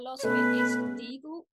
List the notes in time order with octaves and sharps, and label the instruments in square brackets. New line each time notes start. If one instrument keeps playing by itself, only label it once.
[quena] C#5
[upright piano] B2 A3 C#4 [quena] B4